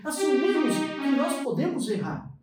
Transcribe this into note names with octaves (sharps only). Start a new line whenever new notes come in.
G4
D#4
C#4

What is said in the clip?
assumimos que nós podemos errar.